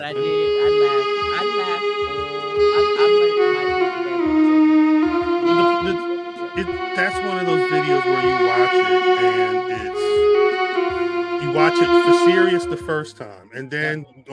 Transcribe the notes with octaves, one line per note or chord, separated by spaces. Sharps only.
G#4
G#4
G#4
F#4
F4
D#4
F4
F4
F4
F#4
F#4
G#4
F#4
F4
F4